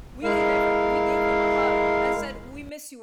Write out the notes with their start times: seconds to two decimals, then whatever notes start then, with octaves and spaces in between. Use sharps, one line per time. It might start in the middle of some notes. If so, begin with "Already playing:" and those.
0.23 G#3 E4 A#4 F5